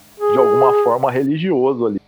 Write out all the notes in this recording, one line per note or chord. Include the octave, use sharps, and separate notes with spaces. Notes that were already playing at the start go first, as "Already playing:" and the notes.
G#4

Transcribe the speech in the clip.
de alguma forma religioso ali.